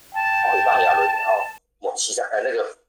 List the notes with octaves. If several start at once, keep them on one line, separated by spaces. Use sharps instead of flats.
G5 A5